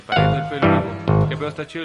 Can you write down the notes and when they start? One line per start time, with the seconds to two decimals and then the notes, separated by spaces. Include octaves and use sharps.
0.12 F#5
0.16 G#1 F5
0.62 G2 E3 G3
1.08 G#1